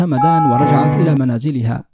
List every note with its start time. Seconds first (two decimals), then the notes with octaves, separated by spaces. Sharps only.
0.17 G#5 E6
0.57 B2 D3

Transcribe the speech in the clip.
همدان ورجعت إلى منازلها